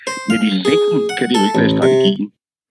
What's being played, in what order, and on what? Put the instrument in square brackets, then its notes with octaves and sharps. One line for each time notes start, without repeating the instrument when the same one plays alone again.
[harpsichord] C5
F5
G#4
F#5
A4
A1
C3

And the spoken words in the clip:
men i længden kan det jo ikke være strategien.